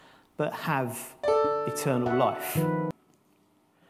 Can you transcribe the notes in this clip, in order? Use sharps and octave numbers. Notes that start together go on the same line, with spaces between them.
A4 D5
D4
E5 F#5
D#3 F3 B4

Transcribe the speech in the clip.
but have eternal life.